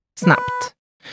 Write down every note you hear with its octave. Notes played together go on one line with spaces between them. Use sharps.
B4